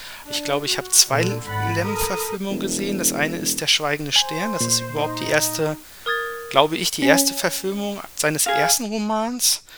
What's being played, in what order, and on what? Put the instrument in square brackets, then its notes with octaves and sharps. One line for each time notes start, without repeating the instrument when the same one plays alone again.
[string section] D4
F#4
A#2 D3
G#1 F#5 B5 A6
A4 A#4 B5 D#6
[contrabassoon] E1
[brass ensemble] C5 [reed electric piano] G#5
[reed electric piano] A#2 C6
[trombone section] D#4
[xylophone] A#4 D#6 G#6 A6
[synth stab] C#4
[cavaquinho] G#4 F5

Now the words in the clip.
Ich glaube, ich habe zwei Lem-Verfilmungen gesehen. Das eine ist Der Schweigende Stern. Das ist überhaupt die erste, glaube ich, die erste Verfilmung seines ersten Romans.